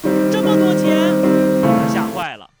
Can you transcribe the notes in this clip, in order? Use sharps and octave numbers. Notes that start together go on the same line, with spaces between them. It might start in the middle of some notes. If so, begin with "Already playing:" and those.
D#3 G3 C4
D#3 G3 C4
D#3 G3 C4
D#3 G3 C4
C#3 E3 A3